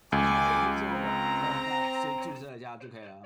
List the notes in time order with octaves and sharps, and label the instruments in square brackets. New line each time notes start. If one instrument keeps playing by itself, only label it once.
[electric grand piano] C#2 [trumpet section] G#5 D6
[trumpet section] C4 A#5